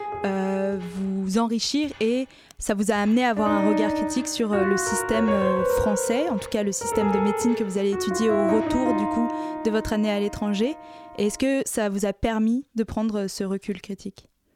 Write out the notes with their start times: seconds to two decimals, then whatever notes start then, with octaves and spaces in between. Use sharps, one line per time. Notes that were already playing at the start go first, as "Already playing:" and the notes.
Already playing: G#4
0.12 G#4
3.37 D4
3.46 D#4
4.53 F#4
4.58 F4
4.86 A#4
5.14 C#5
5.28 C#5
5.42 C5
5.56 B4
5.70 A#4
6.81 A#4
6.92 A4
7.01 G#4
7.12 A4
7.92 F#4
8.11 F4
8.29 E4
8.49 D#4
8.67 D#4
8.86 F4